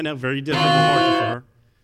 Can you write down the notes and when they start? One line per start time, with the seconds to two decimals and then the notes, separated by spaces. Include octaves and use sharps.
0.51 D#3 C4 F4 F#4
0.96 E4 C5